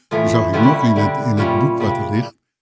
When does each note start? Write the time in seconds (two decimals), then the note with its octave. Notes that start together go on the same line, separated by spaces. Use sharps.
0.11 A2 E3 A3 F4
0.33 E4
0.53 G2 D3 G3 C#4 F4
0.63 E4
0.81 E4
0.96 D3 G3 D4
1.37 A#2 G3 C#4 E4 F4
1.80 C#3 G3 D4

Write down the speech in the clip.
toen zag ik nog in het, in het boek wat er ligt,